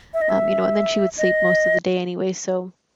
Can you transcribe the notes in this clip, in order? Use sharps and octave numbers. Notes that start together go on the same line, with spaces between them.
E5
D#5
E5
D#5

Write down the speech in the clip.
um, you know, and then she would sleep most of the day anyway, so